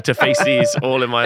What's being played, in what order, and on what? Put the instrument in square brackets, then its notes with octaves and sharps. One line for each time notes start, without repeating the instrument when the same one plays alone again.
[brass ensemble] D5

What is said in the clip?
to face these all in my.